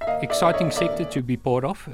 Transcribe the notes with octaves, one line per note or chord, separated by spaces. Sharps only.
E5
A#3 D#5 F5
D5 E5
A#3 E5
C#5 D#5
A#3 D5 E5